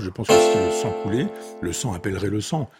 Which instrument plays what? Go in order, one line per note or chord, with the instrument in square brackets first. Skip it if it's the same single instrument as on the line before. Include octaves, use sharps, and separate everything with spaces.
[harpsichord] A3 C4 D4 F4